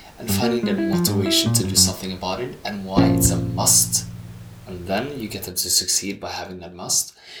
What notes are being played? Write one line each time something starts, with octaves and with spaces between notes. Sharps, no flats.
G2
A#3
G#3
E4
F3
G#2
E4
A#2
G2
F#2
G1 A#2 F3 C#4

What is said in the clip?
and finding the motivation to do something about it and why it's a must. And then you get them to succeed by having that must.